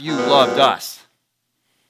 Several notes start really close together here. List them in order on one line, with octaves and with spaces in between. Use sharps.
A#2 D#3 B3 G3 F#3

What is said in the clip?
you loved us?